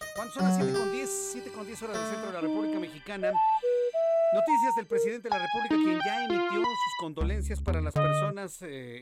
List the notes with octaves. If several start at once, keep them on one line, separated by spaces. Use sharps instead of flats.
D#5
D#5
F#3
C3
G4
A3
D#4
D#5
A5
B4
E5
A#5
A#4
G#5
D#4
G5
F4
B5
C#2
E2
D3 D#5